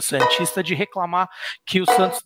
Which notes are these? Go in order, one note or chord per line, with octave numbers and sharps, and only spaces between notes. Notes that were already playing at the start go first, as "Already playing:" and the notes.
B4 D#5 B5
A#3 B4 F#5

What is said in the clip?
santista de reclamar que o Santos